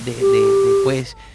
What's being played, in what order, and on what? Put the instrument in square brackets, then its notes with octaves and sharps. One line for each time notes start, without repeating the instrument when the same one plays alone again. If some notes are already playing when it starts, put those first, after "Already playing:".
[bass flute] G4